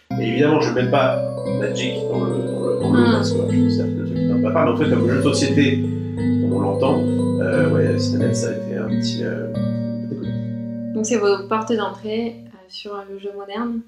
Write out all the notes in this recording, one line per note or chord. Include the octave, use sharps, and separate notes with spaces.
B2 G3 C4 F5
B2 G3 C4 D#5
D5
C#5
C#5
B4
B2 G3 C4 C5
A4
A4
A4
B2 G3 C4
A#4
B4
B4
C5
G#2 E3 G#3 B3 B4
B4
A4
A#4
G#2 E3 G#3 B3 A4
G#2 E3 G#3 B3
G#2 E3 G#3 B3 A4
B4
C#5
C5
G#4
G#2 D#3 F#3 B3 G#4
A4
G#2 D#3 F#3 B3 A#4
B4
C5
G#2 D#3 F#3 B3 B4
A#4
B4
G#2 D#3 F#3 B3 B4
C5
A#2 G3 A#3 C#5
A#2 G3 A#3
A#2 G3 A#3 D5
A#2 G3 A#3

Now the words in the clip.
Et évidemment, je ne mets pas Magic dans le, dans le, dans le Mm. parce que ouais, je considère que le truc est un peu à part. Mais en fait, comme jeu de société, comme on l'entend, euh, ouais, Citadel, ça a été un petit euh, découverte. Donc c'est vos portes d'entrée euh, sur le jeu moderne.